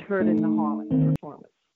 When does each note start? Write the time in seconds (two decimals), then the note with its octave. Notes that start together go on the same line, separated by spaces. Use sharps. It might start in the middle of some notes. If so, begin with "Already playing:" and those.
0.20 A3 D#4
0.91 D#3 A#3 C4